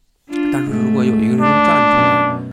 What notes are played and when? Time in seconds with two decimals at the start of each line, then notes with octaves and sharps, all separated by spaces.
0.30 D4 F4
0.68 G#2 A3
1.41 D4
1.90 F#2 B2